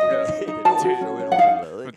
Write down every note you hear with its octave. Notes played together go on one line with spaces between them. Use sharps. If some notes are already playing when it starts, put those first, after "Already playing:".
Already playing: D#5
C#4
D#4
D#4
F#4 A5
F#4
C#4
C#4
F#5
D#4 F5